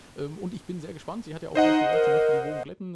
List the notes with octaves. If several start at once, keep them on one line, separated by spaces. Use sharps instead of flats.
D#4 C5 D#5 F#5
A#4